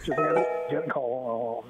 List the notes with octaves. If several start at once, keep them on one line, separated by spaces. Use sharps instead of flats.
E5
A#4
D#5
B4
G#5